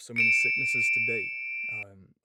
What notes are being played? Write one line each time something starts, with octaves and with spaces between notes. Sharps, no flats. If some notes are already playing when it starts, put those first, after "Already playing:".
C#7 D7 E7